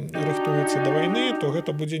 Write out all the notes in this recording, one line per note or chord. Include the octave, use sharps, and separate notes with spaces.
D4 D#4 F#4 G4